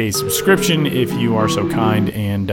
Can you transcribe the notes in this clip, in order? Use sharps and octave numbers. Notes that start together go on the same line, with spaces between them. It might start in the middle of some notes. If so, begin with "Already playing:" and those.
D3 G4
A#4
A4
F#3 B3 D4
G#4
D3 F4
F#3 B3 D4
D3 E4
F4
F#3 B3 D4
F#4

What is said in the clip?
a subscription if you are so kind and